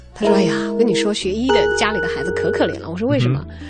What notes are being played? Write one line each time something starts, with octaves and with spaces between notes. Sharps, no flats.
G#3 E4 A#4
G#4 A#4 F#6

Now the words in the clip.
他说：“哎呀，我跟你说，学医的家里的孩子可可怜了。”我说：“为什么？”